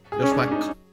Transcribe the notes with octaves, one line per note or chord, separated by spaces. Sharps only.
G#4
C#4
D4
D4
D#4